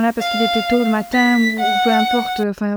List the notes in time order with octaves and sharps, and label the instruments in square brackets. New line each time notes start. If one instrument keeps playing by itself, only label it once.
[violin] F5
B6
F#5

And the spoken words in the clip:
là parce qu'il était tôt le matin ou, ou peu importe. Enfin,